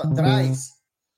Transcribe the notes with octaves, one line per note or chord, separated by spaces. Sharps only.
D#3
C3
D#3
C3